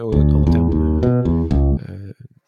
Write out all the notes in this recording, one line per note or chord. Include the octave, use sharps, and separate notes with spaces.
D2
E2
D#2
B2
E2
C#2